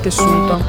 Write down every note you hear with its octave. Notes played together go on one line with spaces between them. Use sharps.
G3 C#6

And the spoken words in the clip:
tessuto.